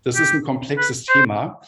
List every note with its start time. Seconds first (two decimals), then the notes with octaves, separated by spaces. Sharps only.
0.15 G4
0.78 B4
1.09 C5